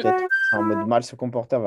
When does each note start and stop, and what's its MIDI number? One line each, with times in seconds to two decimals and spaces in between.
0.02 0.24 66
0.30 0.55 91
0.57 0.81 64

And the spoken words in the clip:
peut-être c'est en mode mal se comporter.